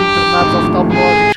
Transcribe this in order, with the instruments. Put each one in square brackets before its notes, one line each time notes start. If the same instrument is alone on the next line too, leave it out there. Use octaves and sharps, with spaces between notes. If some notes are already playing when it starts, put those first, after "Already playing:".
Already playing: [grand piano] G2 [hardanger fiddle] G4
[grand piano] G2
G#1 G#2
A2
A#1 A#2
A1 A2
[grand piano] A1 A2 [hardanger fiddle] G#4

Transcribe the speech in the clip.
internados oftalmológicos